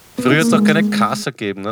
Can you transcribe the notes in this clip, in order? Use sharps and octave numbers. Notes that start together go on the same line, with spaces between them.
B3
D#4
A#3
G#3